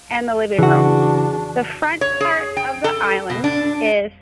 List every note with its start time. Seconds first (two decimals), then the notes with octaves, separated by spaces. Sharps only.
0.59 C#3 E3 D4 F#4 G#4
2.01 C#5
2.21 G#4
2.57 G5
2.84 A4
3.30 B2
3.44 D4